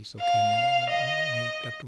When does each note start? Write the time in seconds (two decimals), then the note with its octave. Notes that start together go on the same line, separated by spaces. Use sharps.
0.21 F5
0.90 D#5